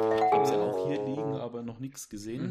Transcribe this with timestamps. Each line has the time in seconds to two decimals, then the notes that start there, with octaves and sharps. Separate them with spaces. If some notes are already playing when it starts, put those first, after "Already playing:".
Already playing: A2
0.11 E5
0.21 F#5
0.32 A2 G#4 G#5
0.53 G#2
0.74 F#2
0.95 G#2
1.16 A2